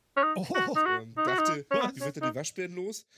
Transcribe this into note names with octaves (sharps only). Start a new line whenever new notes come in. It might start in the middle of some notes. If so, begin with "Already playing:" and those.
C#4
D#4
F#4
D#4
F#4
D#4
F#4
D#4
C#4
B3
C#4
D#4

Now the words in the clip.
Oh. Und, ähm, dachte, Was? wie wird er die Waschbären los?